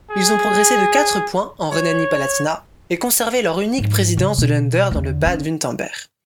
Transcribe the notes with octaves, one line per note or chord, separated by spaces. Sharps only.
G#4
C#5
G#2 F3
C#3
B2
E2 D3
F#1 C#4